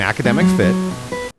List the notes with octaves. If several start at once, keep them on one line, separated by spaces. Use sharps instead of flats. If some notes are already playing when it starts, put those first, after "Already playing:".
G#3
F#3
F#3
B2
B4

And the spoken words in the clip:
academic fit